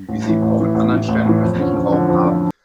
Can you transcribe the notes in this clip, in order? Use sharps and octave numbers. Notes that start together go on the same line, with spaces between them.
A1
A2 E3
A1
A2 E3
A1
A2 E3
A1
A2 E3
F2
D3 F3 C#4
F2
D3 F3 C#4
F2
D3 F3 C#4